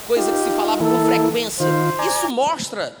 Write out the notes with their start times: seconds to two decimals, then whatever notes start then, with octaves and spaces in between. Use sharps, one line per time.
0.17 D#4 F4 G4
0.80 E3 A#3 E4 A4
1.60 D#3 F4 C5
1.99 D5 G#5 A#5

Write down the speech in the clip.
coisa que se falava com frequência. Isso mostra